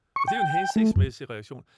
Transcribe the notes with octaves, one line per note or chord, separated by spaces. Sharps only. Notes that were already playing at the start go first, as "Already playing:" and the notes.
C#6
G5
A3
F#2